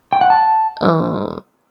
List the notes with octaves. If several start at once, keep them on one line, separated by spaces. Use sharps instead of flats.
G5
F#5
A5